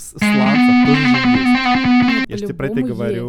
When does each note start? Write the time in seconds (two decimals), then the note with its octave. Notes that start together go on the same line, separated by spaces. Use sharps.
0.22 G#3
0.46 G#3
0.54 B3
0.85 B3
0.94 C4
1.05 B3
1.14 C4
1.25 B3
1.35 C4
1.45 B3
1.55 C4
1.65 B3
1.75 C4
1.85 B3
2.02 B3
2.08 C4